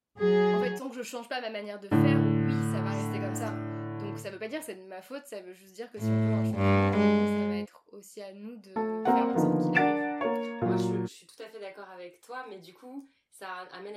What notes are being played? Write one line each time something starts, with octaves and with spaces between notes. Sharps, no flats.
F#3 G#4
A2 D3
A2
G2
G#3
A3 A4 A5
A#3 C4 A#4 F5 F#5
D3 D#3 F3 A#3 B3
D4 A#4 F#5 A6 D7 E7
A#3 C#5
A#2 F#3